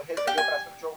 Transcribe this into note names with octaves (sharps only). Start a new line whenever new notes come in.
D5
G4
G#5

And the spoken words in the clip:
recebeu para cima do jogo